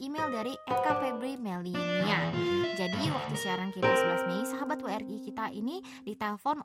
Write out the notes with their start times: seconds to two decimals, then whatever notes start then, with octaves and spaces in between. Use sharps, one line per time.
0.18 D#5
0.70 B3
0.90 D4
1.74 D4
2.01 E2
2.34 F4
2.63 E5
2.93 G2
3.05 D2
3.34 A#4
3.82 C4 A#4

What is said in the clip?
email dari Eka Febri Melinia. Jadi waktu siaran Kepo 11 Mei Sahabat WRI kita ini ditelepon